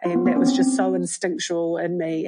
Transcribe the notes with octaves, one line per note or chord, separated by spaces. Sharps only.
F4
B3
B3
C#4
C4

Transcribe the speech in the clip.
And that was just so instinctual in me.